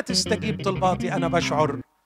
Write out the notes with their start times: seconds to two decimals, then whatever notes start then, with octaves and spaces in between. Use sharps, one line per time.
0.09 E2 F#3
0.26 F#2 F3
0.42 D3 D#3
0.59 C3 D#3
0.67 E3
0.75 C2 D#3
0.84 E3
0.91 D2 G3
1.00 A#3
1.08 D3
1.17 C4
1.24 C2
1.41 C2
1.57 A#2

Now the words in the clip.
تستجيب طلباتي أنا بشعر